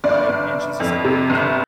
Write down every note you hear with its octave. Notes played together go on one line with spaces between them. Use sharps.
G1 D5
G1
G1
F2
C3
G1